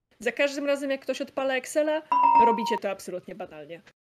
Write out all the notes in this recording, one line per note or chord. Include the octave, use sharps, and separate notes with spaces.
B5
A#5
A#5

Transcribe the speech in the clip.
Za każdym razem, jak ktoś odpala Excela, robicie to absolutnie banalnie.